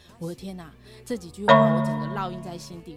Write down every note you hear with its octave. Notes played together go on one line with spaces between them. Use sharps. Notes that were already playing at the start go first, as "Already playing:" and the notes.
D3 A3 C#5 E5 B5 C#6